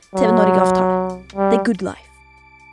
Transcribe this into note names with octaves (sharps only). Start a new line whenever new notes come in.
F#3
G3